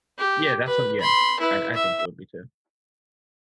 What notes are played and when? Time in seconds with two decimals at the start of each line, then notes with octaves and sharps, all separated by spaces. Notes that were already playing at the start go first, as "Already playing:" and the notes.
0.18 G4
0.67 B4
1.01 B5 C6
1.40 E4 B4
1.73 E5